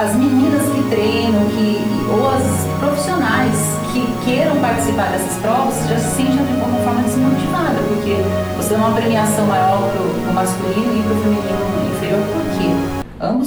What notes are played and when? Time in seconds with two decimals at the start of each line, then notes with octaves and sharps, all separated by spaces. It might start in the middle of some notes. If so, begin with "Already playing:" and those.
Already playing: G#2 G#3 D#6
0.32 A#2 G#3 C#6
0.79 F#2 C#3 G#3 A#5
1.27 A#2 G#3
1.75 A#2 G#3 C#6
2.24 F#2 D#3 F#3
2.70 F#2 F#3 C#6
3.19 G#2 D#3 G#3
3.66 A#2 F#3
4.14 G#2 D#3 F#3 A#5
4.63 F#2 C#3 F#3
5.10 A#2 F#3 G#5
5.58 F#2 D#3 F#3 F#5
6.06 F#2 F#3 D#5
6.54 G#2 G#3
7.01 G#2 D#3 F#3 C#5
7.50 A#2 G#3
7.98 F#2 F#3 D#5
8.46 A#2 G#3
8.93 G#2 D#3 G#3 C#5
9.41 A#2 G#3 A#4
9.89 A#2 F#3
10.37 G#2 F#3 C#5
10.84 F#2 C#3 G#3
11.32 G#2 F#3 D#5
11.80 G#2 D#3 G#3
12.29 F#2 C#3 F#3 G#5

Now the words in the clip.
as meninas que treinam, que, ou as profissionais que queiram participar dessas provas já se sentem de alguma forma desmotivada, porque você dá uma premiação maior para o masculino e para o feminino inferior, por quê? Ambos